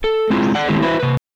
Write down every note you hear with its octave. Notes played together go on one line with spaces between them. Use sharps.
A4
G#3 C4 E4 F4
D5 F#5
D#3 G#3 C4 E4 G4
E4 F#4 B4 C5 E5
C3 B4